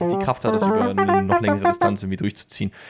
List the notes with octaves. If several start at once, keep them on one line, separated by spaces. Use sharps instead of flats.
F3
G3
A3
G3
A3
B3
G4
F4
G4
F4
D4
F4
F4